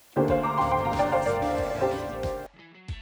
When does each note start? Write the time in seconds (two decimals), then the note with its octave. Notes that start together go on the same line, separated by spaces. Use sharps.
0.16 D2 D3 A#3 G4 C5
0.30 C5 F5
0.43 A#5 D6
0.58 G5 C6
0.71 G5 C6
0.85 F5 A#5
0.99 D5 G5
1.12 C5 F5
1.26 A#4 D5
1.70 D5
1.81 G4 C5